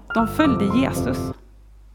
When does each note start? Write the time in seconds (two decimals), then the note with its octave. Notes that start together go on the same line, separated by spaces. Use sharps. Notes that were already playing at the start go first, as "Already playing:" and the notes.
0.10 F6
0.19 G1 E6
0.39 E6
0.44 F2 C3 F3 D6
0.70 G1 C6
0.96 F2 C3 F3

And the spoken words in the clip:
De följde Jesus.